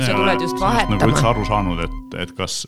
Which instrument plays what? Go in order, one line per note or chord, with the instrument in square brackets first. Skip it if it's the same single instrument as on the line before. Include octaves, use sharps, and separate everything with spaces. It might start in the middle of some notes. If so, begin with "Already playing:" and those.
[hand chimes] C4 B5 [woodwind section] F#4
[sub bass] D#1 [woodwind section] D#5 F#5 C6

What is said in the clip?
ja, sa tuled just vahetama. nagu üldse aru saanud, et, et kas,